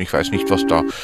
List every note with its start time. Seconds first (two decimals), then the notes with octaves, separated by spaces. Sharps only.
0.15 C#4
0.32 E4 G4
0.50 C#4
0.67 E4 G4